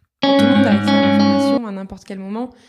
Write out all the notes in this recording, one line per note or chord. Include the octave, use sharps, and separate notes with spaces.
C#4
G#2
G#2
G#2
C#4
G#2
C#4